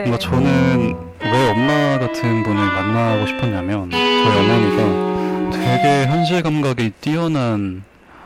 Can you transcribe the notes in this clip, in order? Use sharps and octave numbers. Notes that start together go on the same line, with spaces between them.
F2 B3
D#4
D4 D#5
E4
D4
C4 A5
B3 G#4 B5
F#3
D#4
F5